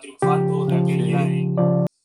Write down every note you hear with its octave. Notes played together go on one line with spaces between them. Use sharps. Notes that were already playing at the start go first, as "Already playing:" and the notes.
C#3 F3 G4
C#3 F3
C#3 F3
C#3 F3 D5